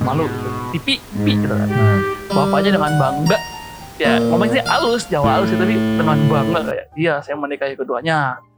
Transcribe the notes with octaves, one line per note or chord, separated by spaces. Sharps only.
G#2 B2 G#3
G#2
G4
G3
F#5
A#5
A#2
F5
A2